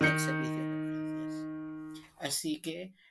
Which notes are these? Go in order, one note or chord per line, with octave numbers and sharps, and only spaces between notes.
D#3 D#4 G6 C#7